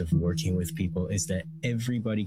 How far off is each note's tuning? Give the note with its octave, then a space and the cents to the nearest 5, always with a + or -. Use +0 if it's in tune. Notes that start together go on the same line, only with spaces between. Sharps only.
E3 -10